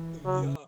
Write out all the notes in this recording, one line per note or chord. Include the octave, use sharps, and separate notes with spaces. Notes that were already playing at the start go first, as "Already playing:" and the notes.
Already playing: E3
C#3 F#3